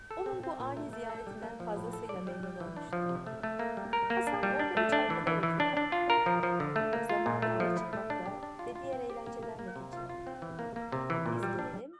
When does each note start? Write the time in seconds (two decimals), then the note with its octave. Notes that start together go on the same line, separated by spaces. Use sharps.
0.11 A4
0.26 C4
0.43 C4
0.60 A#2
0.77 A3
0.93 A3
1.09 A4
1.27 G3
1.43 A#3
1.60 F3
1.76 A2
1.93 A4
2.09 D5
2.27 G3
2.43 G3
2.60 E3
2.76 D4
2.93 F3
3.09 C3
3.26 A3
3.43 A3
3.59 A#3
3.77 G3
3.93 A#4
4.10 A#3
4.27 D4
4.43 G3
4.59 D4
4.77 A3
4.92 D4
5.10 E3
5.27 E3
5.43 E3
5.60 D4
5.77 D4
5.92 F4
6.10 A#4
6.26 F3
6.43 F3
6.60 D3
6.76 A3
6.93 A#3
7.09 F4
7.26 A#2
7.42 A3
7.60 F3
7.77 E4
7.93 A3
8.10 D4
8.26 G4
8.43 D4
8.59 F4
8.75 F4
8.93 C4
9.10 G4
9.26 A#3
9.43 A#3
9.59 A#3
9.76 C3
9.93 F4
10.09 F4
10.27 C4
10.42 E3
10.59 A#3
10.76 A#3
10.92 C3
11.10 E3
11.26 A#2
11.43 G3
11.59 D4